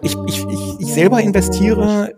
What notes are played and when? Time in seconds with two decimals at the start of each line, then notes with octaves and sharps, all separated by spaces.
0.03 G2 D4
0.83 D3 A#3
1.35 D#2 F#3 A#4